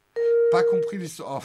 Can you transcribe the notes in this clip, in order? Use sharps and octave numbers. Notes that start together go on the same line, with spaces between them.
A#4